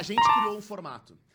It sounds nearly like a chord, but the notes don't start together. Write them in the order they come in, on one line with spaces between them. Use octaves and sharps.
A#5 C6 D6 A5